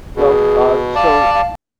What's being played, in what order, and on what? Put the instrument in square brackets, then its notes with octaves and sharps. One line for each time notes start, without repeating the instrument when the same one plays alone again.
[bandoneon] B2 [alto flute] G#4
[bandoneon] D5 A5 [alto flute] F5
[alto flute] F5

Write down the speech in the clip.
Well, uh, so